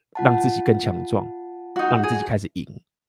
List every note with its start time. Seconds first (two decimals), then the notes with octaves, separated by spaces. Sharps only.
0.15 F4 F#5 A5
1.76 D#4 F#4
2.04 G#4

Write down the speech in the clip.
让自己更强壮，让你自己开始赢，